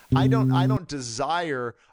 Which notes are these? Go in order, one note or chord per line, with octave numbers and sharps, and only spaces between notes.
C3